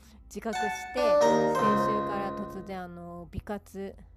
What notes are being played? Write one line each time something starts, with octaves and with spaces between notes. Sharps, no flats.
F#5 A5
D4
D#2 A#4 D#5 A#5
C#2 C5